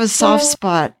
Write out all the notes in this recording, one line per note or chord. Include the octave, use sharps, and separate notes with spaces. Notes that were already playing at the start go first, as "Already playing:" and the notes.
D4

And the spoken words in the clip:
a soft spot